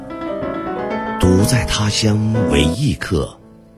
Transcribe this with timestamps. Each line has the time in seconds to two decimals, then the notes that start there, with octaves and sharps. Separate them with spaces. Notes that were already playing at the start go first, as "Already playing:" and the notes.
Already playing: G#2 C#4
0.10 E4
0.21 E4
0.26 D#4
0.42 A1 A2 F#3 C#4 E4
0.54 E4
0.66 F#3 F#4
0.78 G#3 G#4
0.90 A3 A4
1.06 A3 A4
1.22 B3 B4
1.38 E1 D#2 D#3 G#3 G#4
2.34 F#2 D#3 G#3 B3 C#4 B4
2.50 B3 B4